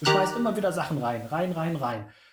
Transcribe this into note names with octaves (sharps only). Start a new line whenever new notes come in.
D#3 G4 A#5 F#6